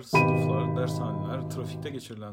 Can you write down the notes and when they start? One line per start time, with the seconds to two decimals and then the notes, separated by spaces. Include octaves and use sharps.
0.13 G#1 B2 G4 B5 D#7